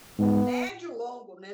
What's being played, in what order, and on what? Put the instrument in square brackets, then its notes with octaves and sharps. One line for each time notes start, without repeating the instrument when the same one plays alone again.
[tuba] G#2 [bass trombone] B3